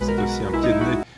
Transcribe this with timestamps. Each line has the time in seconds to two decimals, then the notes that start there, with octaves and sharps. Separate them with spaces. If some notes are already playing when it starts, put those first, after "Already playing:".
Already playing: B1 B2 G#3 B4
0.08 A#4
0.18 F#4
0.53 B1 B2 G#3 E4
0.63 D#4
0.72 E4
0.81 F#4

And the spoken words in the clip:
C'est aussi un pied de nez